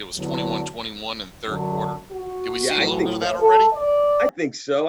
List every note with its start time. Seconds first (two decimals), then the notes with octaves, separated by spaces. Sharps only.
0.17 E2 D3 F#3
1.46 F#2 D3 F#3
2.10 F#4
2.75 A2 F#3
3.40 A4
3.73 D5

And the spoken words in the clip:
It was 21-21 in the third quarter. Did we yeah, see a little bit of so. that already? I think so.